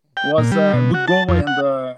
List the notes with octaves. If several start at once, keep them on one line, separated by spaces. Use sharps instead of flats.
G5
A#2
G3
B2
F#4
A5
F2
F#5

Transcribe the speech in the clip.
Was a good goal, and uh,